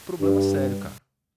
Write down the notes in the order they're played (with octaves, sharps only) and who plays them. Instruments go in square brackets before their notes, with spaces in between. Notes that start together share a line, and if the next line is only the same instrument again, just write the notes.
[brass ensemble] G2